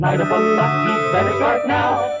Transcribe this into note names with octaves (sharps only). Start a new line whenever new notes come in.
E5 D#6